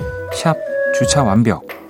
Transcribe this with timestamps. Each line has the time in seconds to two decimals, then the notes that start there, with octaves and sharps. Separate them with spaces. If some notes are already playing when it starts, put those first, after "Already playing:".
Already playing: B4
0.28 E5
0.42 D#5
0.54 D5
0.66 C#5